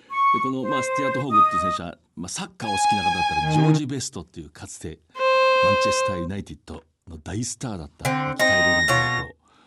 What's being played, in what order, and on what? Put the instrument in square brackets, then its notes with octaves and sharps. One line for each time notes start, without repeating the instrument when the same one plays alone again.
[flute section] C#6
C5
D#5 D#6
[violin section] G#5
[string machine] D#3
[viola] C5
[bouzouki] D3 C4
[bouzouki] C4 D#4 [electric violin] A#6
[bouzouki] B2 F4 C#5